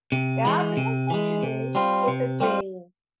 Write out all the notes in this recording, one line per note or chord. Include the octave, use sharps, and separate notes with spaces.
C3
E3 G#3
C3
E3 G#3
C3
G3 C4 F4
C3
G3 C4 F4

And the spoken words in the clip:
É, a África é um continente que você tem